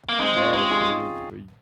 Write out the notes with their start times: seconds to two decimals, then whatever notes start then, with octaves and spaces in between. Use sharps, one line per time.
0.09 A#3
0.19 G#3 C4 D#4
0.36 C#4 F4
0.53 G#3 D#4 G4
0.71 F4 G#4